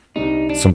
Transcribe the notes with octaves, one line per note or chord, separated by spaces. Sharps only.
C2 C3 G3 D4 D#4
D4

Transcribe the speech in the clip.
są